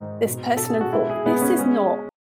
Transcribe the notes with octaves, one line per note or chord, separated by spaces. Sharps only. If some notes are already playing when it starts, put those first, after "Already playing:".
Already playing: G#2 D#3 D#4
B2
B2 A4
G#4
F#4
G#3 E4
G#4
G#3 B3
C#4
G#3 C#4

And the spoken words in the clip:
this person and thought, this is not,